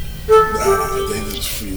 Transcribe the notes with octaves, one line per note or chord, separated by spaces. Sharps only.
A4
G4